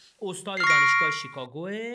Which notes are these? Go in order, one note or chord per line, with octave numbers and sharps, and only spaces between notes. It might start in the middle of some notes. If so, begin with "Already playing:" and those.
C#6 F6 A#6 C7 D7